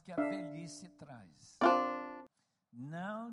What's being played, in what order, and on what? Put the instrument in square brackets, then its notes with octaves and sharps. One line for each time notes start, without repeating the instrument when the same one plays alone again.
[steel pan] D4 E5 F5
[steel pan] C4 A#4 [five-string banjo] D4 F4 D5